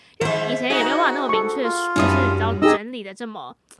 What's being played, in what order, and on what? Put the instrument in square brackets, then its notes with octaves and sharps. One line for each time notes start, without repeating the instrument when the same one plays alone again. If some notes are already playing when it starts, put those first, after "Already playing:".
[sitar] D#3 G#3 [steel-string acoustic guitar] C5 E5
[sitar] D#4 F#4 G#4
[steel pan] A4 C#6
[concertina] F4
[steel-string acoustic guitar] F#2 G3 G#5 [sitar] F#3 [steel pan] D4 E4 D#6
[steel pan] D#4 G4 G#4 [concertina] D#5 E6